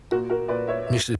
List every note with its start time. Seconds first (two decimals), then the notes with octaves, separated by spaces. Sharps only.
0.11 A#2 F#4 A#4
0.30 F#4 A#4
0.48 A#2 B4 D5
0.68 C#5 E5
0.86 E5